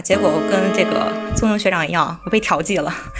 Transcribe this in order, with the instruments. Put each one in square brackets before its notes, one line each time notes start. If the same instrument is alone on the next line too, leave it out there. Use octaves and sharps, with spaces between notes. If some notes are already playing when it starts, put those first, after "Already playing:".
[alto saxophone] A3 [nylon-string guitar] C4 D#4 [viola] G#4 D#5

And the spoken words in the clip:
结果跟这个宗英学长一样，我被调剂了，